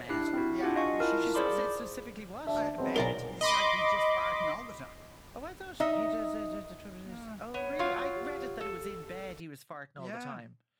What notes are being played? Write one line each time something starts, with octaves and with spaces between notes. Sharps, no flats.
D4 E4 G4 F#6 C7
C4 E4 F#4
D4 F4 G4 F#5
D#5 F5 G#5 C#6
E4 F4 A#4 A5
G#4 C5 D5 B5 C6 D6
D2 D4 E5
F#3 G#3 B3 C4
B1 A#4 D5 A#5 G7
D#5 B5 C6 D6
D#4 D#5 E5
B3 C#5
F#3 F4 F5
G4
A4